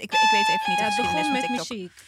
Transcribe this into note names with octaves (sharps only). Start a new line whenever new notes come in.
A5
G#5